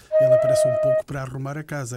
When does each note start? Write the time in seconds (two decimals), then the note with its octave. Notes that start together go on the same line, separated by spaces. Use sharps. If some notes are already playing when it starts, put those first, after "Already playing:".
0.11 D#5
0.28 D#5
0.38 E5
0.46 D#5